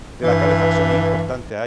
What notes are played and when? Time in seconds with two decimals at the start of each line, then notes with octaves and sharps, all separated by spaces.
0.23 G2 E3